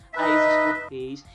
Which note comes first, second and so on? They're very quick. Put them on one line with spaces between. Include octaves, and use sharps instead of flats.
E5 B4 D#4 D#5